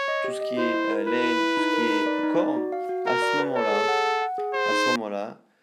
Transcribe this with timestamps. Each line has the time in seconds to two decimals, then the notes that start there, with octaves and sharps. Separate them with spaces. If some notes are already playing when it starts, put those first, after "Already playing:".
Already playing: C#5
0.08 D#5
0.24 G4
0.41 D#5
0.58 E4 C5
0.74 E4
0.91 A#4
1.07 E4 B4
1.23 E4
1.40 E4
1.57 D#4
1.73 A#4
1.90 D#4
2.06 D5
2.23 D#4
2.39 D5
2.56 F#4
2.72 F5
2.89 F#4
3.06 F#4 A#4
3.22 D5
3.39 B4
3.55 A4 C#5
3.72 G#4
3.88 F#5
4.05 F#5
4.22 F#5
4.38 G#4
4.54 G#4 C5
4.71 D#4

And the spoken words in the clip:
tout ce qui est euh, laine, tout ce qui est corne, à ce moment-là, à ce moment-là,